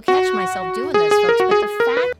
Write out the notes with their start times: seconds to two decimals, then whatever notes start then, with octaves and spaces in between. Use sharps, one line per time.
0.08 F#4
0.94 G#4
1.11 G#4
1.29 A#4
1.40 F#4
1.51 G#4
1.63 G#4
1.80 A#4
1.97 B4